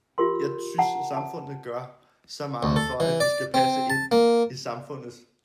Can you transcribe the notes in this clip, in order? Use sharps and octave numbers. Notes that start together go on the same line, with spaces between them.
F4 G4 A#4 C6
F#5 A5 A#5
A5
D2
A4
E3
D5
C4
A5
A#3